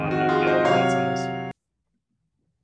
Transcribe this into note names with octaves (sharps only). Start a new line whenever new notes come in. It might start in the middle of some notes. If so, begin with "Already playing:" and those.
Already playing: F2 D#3 G#3
F#4
F4 G#4
C5 D#5
C3 F#3 C#5 F5